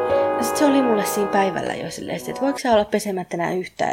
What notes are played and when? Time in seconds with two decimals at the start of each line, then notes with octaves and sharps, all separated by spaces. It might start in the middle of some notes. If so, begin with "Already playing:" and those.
Already playing: D#2 D#3 G#3 D#4 F#4 G#4 B4
0.10 C#5
2.19 B2 F#3 B3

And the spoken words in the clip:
sit se oli mulle siinä päivällä jo silleen, että voiko sä olla pesemättä nää yhtään,